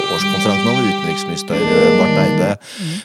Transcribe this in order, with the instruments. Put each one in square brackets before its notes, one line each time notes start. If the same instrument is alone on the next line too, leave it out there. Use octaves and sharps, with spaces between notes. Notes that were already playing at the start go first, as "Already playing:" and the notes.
Already playing: [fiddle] G4
[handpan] G3
[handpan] G#3 [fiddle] D4
[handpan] A#3
G#3
G3
D#3
D3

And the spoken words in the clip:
årskonferansen hvor utenriksminister eh, Barth Eide mm.